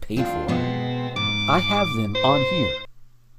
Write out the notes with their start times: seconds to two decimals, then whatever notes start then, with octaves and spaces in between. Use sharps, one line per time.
0.16 C4 D4 F4
0.48 B2 G#3 B3 C4
1.16 G#2 D6
2.15 C5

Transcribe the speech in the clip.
paid for. I have them on here,